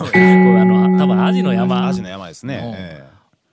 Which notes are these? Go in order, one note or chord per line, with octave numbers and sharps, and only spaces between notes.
F#3 F#4 G#5 B6 C#7